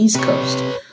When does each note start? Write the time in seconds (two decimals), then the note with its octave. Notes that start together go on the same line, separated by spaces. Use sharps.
0.15 C3 B4 C#5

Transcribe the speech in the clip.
East Coast.